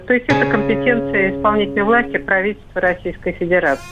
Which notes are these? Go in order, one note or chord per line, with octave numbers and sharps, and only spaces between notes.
C#3 C#4